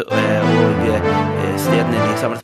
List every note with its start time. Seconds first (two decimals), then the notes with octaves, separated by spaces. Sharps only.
0.09 A2 E3 C4 C5
0.40 A2 E3 B3 B4
0.71 F2 D3
1.02 G2 D3 A3 A4
1.33 G2 D3
1.64 G2 E3 C4 C5
1.95 A2 E3 D4 D5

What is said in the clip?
og stedene de samles